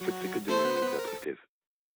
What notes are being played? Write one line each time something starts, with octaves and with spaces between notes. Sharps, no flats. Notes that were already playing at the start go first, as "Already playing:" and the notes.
Already playing: F#3 F#4
A3 A4 C5
B3 B4
B3 B4
A#4
A4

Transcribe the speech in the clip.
fait, c'est que de, de, la tristesse.